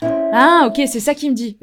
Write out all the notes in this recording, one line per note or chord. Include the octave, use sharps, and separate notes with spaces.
C4 C#4 E4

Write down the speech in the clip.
Ah, ok, c'est ça qu'il me dit.